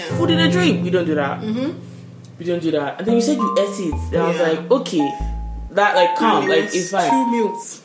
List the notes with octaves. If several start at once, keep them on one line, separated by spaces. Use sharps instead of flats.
G#2 B2 F3 C4
G3 A#4 F5
C6 D6
E2 A5
F3 A#4 F#5
E5 G#5
A1
A5
D#4
A#6
F5
A#5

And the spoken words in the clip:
"Food in a dream? We don't do that. Mm-hmm. We don't do that." And then you said you ate it. And I was like, "Okay." That like calm, like it's fine. Two meals.